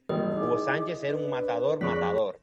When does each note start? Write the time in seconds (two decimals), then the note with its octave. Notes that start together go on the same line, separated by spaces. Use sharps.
0.09 G#1 E3 G3 A#3 D#5
0.37 D#4 E4 G#4 D6
1.08 D4 B4
1.81 F2 G#4 C#5 D5 C#6 F#6 B6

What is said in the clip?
Hugo Sánchez era un matador, matador.